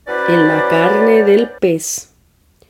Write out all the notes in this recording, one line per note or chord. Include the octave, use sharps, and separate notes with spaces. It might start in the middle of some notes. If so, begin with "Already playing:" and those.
F#3 C#4 E4 B4 C5 D5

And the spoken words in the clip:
en la carne del pez